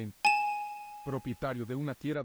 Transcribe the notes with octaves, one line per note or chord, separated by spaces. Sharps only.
G#5 E7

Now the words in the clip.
en propietario de una tierra